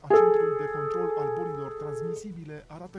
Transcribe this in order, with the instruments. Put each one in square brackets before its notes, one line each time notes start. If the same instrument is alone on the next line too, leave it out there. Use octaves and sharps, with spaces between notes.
[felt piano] G#4 A4